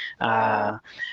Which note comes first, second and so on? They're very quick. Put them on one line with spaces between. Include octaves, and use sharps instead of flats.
A#4 D#5 A4 A#3 C#4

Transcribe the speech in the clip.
a,